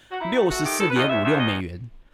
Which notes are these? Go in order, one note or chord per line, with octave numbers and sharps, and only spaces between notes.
F#4
D#4 E4
A3 F#4
A3 F#4
D#3 G4
E2 A4
B4
E2 D#5
E2 E5
E2 E5
C5
D#5